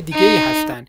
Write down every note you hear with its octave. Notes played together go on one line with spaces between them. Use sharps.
D#4